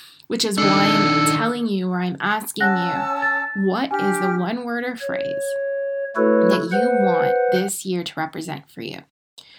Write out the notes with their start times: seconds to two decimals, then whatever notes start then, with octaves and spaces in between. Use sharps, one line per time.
0.58 D#3 D4 A4
2.61 C#4 F#5 A5 E6 F#6 A#6
3.22 A6
3.91 D4 G4 G#5 F6
5.01 C#5
6.16 A3 E4 F#4 A4 B4 C#5
6.72 B4 C5 F#5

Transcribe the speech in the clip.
which is why I'm telling you or I'm asking you, what is the one word or phrase that you want this year to represent for you?